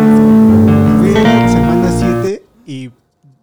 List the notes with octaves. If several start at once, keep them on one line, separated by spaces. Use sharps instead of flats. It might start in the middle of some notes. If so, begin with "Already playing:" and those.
Already playing: D3 A3
A1
A1
G2
D3
A1
A1
A3
A#2 A#3
A#1
A#2
A#1
A#2